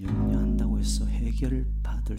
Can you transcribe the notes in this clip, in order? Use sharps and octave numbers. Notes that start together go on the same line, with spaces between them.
G#1 C#4